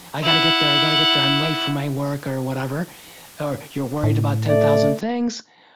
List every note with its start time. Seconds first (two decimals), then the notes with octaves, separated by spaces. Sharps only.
0.23 E4 F#5
4.03 A2
4.48 A3 D5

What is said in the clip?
I got to get there. I got to get there. I'm late for my work or whatever. Or you're worried about 10,000 things.